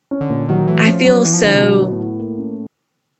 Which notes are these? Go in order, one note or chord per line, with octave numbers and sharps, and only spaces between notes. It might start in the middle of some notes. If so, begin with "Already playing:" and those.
C#4
D3
A#2
D#3 F#3
E3 A3
F3 C#4
F#3 B3
E3 E4
F3
D3
C3
B2 F#3
B3
A2
E4
A#3
C#4